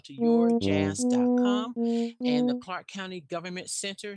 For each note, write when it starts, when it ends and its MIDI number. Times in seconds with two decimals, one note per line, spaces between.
0.20 0.57 58
0.61 0.90 43
1.00 1.63 59
1.77 2.05 58
2.21 2.54 59